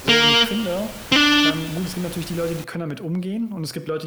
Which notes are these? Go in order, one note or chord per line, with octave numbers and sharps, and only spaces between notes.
A#3
C4
D4